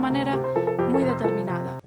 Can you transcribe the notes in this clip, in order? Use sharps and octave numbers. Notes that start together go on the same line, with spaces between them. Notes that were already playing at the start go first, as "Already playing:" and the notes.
Already playing: D2
C3
C3 G4
C5
F3 A4
A4
F2 G4
A4
C3
C5
F3 A4
C3